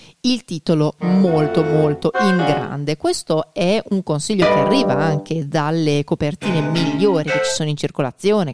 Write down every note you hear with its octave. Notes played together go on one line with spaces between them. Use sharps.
F2 D3 D#3
F2 A3 F#4
F#4 C5
F#3 C#4 D4 F4 F#4 G#4
G2 B4 D5 D#5
D2 C3 G#3 B4
C#4
A4 C5 E5 F#5